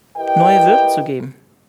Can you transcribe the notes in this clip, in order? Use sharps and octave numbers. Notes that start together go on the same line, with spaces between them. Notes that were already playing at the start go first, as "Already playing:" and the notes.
E4 G4 A#4 B4 D#5 G5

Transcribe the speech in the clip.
neue Würde zu geben,